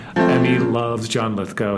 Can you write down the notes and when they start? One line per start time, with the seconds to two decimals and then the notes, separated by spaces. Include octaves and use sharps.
0.16 F3 A3 C4
0.60 C#3